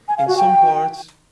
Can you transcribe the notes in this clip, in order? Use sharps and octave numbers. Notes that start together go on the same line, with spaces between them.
G#5
F5
F#4
G5